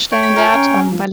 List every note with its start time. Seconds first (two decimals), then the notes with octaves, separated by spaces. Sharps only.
0.12 C#5 G5
0.23 B5
0.36 F4 G#4 A#4
0.53 C#4
0.91 F3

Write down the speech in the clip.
Stellenwert, ähm, weil